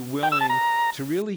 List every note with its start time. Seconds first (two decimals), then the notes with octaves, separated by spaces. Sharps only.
0.23 G5
0.32 E6
0.41 A5
0.50 A#5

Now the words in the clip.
willing to really